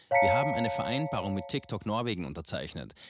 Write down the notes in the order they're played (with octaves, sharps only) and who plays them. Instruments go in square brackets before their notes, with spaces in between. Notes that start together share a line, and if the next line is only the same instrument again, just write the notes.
[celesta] C#5 F5 A5 A#5 B6 C#7